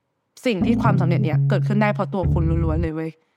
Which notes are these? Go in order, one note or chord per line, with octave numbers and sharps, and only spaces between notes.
A1 G#3 A#3 C4
C3 E3
C#3
A1 D#2 D3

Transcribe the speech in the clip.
สิ่งที่ความสำเร็จเนี่ยเกิดขึ้นได้เพราะตัวคุณล้วนๆเลยเว้ย